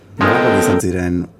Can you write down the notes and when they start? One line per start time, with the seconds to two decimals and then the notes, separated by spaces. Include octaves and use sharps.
0.21 F3 G#3 B3 C#4 A4 A#4 D#5 G5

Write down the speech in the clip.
nolakoak izan ziren